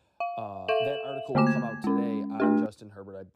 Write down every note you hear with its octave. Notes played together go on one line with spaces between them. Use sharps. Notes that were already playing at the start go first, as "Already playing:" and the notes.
F5
A4 E5 F5 E7 F#7
D3 A3 A#3 D6 E7
G#6
G#3 C#4
A3 D4 G4